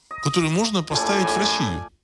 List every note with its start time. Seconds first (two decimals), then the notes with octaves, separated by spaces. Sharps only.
0.11 D#5
0.91 A#1 A2 F3 A3 D5 G#5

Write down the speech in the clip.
которые можно поставить в Россию.